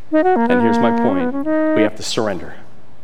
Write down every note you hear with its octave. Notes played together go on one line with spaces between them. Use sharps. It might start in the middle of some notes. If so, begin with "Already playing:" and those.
D#4
F#4
A#3
B3
A#3
C#4
B3
C#4
D#4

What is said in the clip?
and here's my point, we have to surrender.